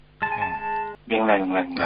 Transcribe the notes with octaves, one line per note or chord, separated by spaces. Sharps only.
G#3 A5
G#5
A5
G#3 A5